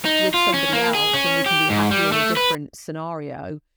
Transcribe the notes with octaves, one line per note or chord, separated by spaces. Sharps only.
D#4
F4
C#4
A#3
G#4
C#4
G4
G#2
G3
A3
B4